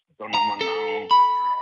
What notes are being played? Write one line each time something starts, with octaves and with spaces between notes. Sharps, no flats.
A#5
A4
B5